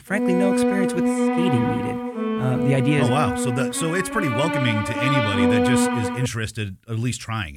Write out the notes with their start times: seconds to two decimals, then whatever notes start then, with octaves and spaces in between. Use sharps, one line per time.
0.11 B3
0.91 B3
2.13 A3
2.53 B3
3.74 C#4
4.14 D4
4.94 D4
5.36 B3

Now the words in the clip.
Frankly, no experience with skating needed. Um, the idea is Oh wow! So that so it's pretty welcoming to anybody that just is interested, at least trying